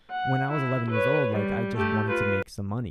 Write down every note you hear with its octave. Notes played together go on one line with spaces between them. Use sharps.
F#5
E4
B4 C#5
G3
A3 G4
F4 B4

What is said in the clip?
when I was 11 years old, like I just wanted to make some money.